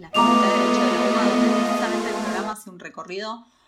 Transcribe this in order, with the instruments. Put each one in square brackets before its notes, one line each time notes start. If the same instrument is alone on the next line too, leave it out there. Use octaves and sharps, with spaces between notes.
[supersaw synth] G#3 A3 F4 [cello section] B3 [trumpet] D#5 [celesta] A#5 D6 F7